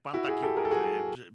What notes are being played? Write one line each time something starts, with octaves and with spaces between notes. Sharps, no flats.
E4 F#4
F#4 G#4
G4 A4
G#4 A#4
A4
F#4 G#4